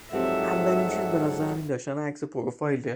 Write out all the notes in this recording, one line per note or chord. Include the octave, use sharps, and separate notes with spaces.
G#2 F3 F#3 C4 G4 A4 E5 F#5